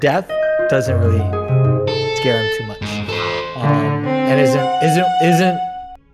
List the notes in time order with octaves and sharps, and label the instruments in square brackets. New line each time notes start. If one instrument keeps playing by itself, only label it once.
[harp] A6
D#5
G6
F4
F#2
G#3
F#5
G#4
C3
G#2
[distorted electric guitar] A4
G#2
A4 C5
[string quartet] D3
C4
F#5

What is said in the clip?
death doesn't really scare him too much. Um, and isn't isn't isn't